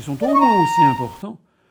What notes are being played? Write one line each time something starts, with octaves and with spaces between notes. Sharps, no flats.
D5
D#5
C#6
A#5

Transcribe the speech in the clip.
sont au moins aussi importants,